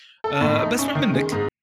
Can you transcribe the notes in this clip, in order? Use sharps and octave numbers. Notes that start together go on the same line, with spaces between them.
A4
A2
D#4
C#4
D#3
G#3
G#2